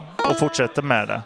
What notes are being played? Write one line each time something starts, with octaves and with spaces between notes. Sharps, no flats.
A#4
C#4
E4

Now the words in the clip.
och fortsätter med det.